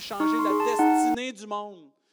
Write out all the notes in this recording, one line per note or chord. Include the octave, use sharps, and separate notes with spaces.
D#4 C#6
C6
G#4
A5
D#4 F#5